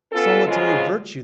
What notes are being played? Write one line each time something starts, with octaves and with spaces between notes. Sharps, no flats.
B3 C#4 F4 A4
F2 C#3 F3 F#3 G#3 F4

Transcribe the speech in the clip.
solitary virtue.